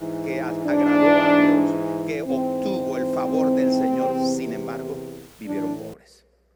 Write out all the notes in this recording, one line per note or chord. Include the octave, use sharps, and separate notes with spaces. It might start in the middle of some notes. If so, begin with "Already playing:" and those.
Already playing: G#2 E3
G#2 E3 D4
G#2 E3 C4
E2 C3 E3
A2 E3 D4